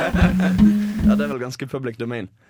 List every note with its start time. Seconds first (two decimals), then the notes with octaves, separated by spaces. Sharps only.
0.13 F#3
0.21 F3
0.29 F#3
0.58 G#3
0.99 F#3
1.04 G#3